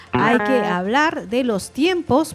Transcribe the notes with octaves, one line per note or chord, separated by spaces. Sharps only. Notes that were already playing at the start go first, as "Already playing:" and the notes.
B2
D3
C4
A3
G#3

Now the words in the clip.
Hay que hablar de los tiempos.